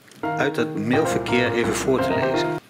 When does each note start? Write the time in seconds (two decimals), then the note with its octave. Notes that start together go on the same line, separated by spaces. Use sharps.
0.23 D#3 F5 A#5
0.41 D#3
0.58 D#3
0.75 D#3
0.93 A#2 D#5 G5
1.05 C5 F5
1.11 C2
1.28 A#2 F5 A#5
1.46 A#2
1.64 C2
1.80 C2
1.98 C3 C5 F5
2.10 A#4 D#5
2.16 C3
2.22 G4 C5
2.33 D#3 F4 A#4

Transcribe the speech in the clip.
uit dat mailverkeer even voor te lezen.